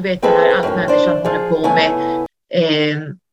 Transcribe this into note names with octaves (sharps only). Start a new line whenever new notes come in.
C4 E4 G#4 A4 B4 C5
F#2 A2 D#3 C#4
D4 C5
F3 G#4
C#3 A3 B3 E4 G#5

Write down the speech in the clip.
vet det här allt människan håller på med. Eh,